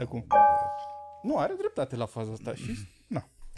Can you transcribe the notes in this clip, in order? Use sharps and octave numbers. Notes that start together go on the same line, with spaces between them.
C#5 D5 G#5 D6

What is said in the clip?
acum. Bă, băiat. Nu, are dreptate la faza asta și, na.